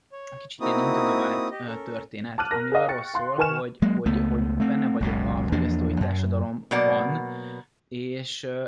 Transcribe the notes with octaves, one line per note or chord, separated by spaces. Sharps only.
C#5
A#3 C4 D#4 E4 F#4 D#6
G4 D#5
C#4 A4 A#4
A5 D6 F6 F#6 D#7
A#4 A#6
G#4 A#4 D#5 F5
G5 C#6 A6 C#7
F5 C6 F#6
D#3 B4 G#5 C#6 F6 E7
F#3 G#3 A#3
C#2 A3 B3
A3 C4
F#1 C#2 B2
E2 F3 A#3 D4
F#2
B2 F#3 A#3 D5 F#5